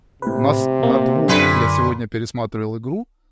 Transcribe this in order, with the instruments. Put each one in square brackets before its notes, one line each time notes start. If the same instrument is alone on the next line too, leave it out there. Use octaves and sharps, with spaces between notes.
[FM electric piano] A2 B4 [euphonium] C3
[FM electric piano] A#3
[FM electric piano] F#2 D3 [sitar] A#2 B4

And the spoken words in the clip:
У нас на двух, я сегодня пересматривал игру,